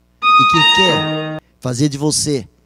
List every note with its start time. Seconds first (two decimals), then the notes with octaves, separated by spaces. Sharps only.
0.22 D#6
0.56 A#5
0.90 D#3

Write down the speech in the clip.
e que quer fazer de você